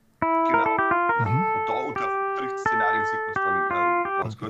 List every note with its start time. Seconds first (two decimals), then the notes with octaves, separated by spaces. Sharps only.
0.22 E4
0.54 A#4
0.66 A4
0.79 G4
0.91 F4
1.09 A#4
1.26 A4
1.96 G4
2.66 A4
3.36 G4
3.71 F4
4.05 G4